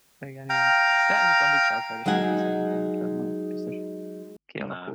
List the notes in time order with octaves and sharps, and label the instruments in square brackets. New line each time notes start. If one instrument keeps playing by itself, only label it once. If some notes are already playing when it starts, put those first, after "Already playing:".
[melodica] F5 G5 A#5
[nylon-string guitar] F#3 G#3 D#4 F#5 G#5